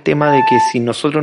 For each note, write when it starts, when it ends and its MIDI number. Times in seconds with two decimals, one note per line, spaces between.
0.21 0.66 81